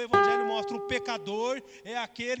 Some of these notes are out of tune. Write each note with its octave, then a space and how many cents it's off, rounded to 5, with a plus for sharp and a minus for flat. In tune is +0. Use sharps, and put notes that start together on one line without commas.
G4 +40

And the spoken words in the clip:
Evangelho mostra o pecador é aquele